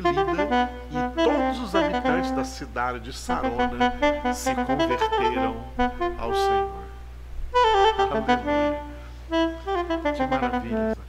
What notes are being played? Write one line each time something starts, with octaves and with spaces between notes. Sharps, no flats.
F4
G4
F4
D4
B3
B3
E4
D4
C4
E4
D4
B3
C4
B3
C4
B3
C4
B3
B3
D4
B3
C4
B3
C4
E4
B4
A4
A4
G4
A4
C4
B3
F4
G4
B4
A4
G4
A4
G4
A3
B3
D4
E4
G4
F4
E4
D4
C4
C4
B3
B3
A3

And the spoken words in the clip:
Lida, e todos os habitantes da cidade de Sarona se converteram ao Senhor. Aleluia. Que maravilha.